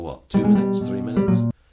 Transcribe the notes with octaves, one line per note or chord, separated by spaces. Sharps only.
B2 G3
G#3
G3
B2
G3
A#2 F#3